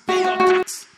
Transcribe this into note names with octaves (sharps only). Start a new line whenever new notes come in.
F#4
F#4
F#4